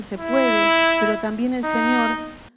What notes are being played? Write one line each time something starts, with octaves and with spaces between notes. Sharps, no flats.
E4
D#4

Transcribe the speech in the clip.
se puede, pero también el Señor